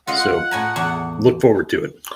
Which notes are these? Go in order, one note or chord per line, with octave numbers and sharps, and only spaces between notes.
F4 D#5 F5 F#5
A2 G#5 A#5
E2